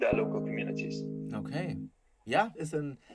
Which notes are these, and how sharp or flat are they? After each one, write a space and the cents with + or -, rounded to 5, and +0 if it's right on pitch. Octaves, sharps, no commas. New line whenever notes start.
D#3 +0 G#3 +0 C4 +0